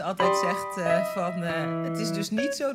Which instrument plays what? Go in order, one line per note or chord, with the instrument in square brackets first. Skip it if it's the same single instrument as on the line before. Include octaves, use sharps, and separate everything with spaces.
[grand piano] G4 D5 C6 [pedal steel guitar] B5 D#6
[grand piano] D#5 E5
[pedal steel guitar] E3
C#5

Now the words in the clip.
altijd zegt: eh, van eh, het is dus niet zo